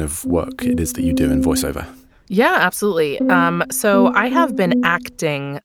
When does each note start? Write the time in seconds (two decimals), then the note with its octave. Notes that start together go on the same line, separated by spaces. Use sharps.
0.24 C4
0.61 B3
0.98 C4
3.20 C4
3.93 B3
4.31 C4
4.67 B3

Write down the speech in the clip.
of work it is that you do in voiceover? Yeah, absolutely. Um, so I have been acting